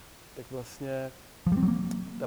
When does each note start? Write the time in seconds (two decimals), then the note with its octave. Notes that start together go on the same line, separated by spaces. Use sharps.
1.47 F3
1.52 G3
1.57 C4
1.63 F#3
1.68 A#3